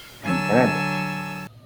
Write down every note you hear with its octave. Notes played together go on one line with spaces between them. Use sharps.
D3 F#3 G#5 A5 E6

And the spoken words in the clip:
ci mancherebbe.